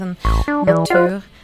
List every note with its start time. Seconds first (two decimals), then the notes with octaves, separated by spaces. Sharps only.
0.25 A1 C#6
0.48 D4
0.67 E3 G#4 D5
0.90 F4 C5 D#5 F#5